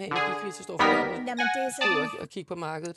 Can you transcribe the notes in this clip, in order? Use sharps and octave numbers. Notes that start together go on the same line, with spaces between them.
D3 G#4
D#2 D#3 G3 B3 A#4 B6
F#5 G#5 A#6
D5 A5 D#6